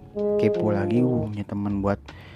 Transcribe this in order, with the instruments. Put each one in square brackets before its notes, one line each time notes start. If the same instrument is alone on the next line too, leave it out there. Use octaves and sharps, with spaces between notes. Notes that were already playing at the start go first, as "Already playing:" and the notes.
[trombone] G#3
F3
D#3